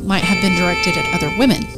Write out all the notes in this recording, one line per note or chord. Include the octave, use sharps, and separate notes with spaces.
A4 D7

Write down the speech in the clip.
might have been directed at other women.